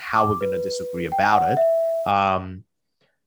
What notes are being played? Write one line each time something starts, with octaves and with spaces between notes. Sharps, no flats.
D6
B4
G5
F#5
E5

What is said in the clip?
how we're going to disagree about it. Um,